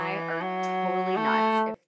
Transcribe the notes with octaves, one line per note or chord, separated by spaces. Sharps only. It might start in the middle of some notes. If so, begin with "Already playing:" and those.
Already playing: E3
F#3
A3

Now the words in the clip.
I are totally nuts if